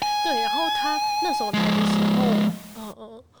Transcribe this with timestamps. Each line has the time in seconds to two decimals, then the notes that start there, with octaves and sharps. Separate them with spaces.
0.02 G#5
1.54 F3 G#3